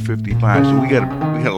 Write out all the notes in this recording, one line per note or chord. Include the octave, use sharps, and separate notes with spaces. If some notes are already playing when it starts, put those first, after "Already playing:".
Already playing: A2
A#2
C#3
C3
B2
C3
C#3
D#3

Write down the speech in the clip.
55. So we got a, we got a